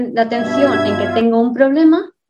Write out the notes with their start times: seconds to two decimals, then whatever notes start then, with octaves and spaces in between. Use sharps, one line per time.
0.25 G2 B2 E5 G#6
0.87 F4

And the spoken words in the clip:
atención en que tengo un problema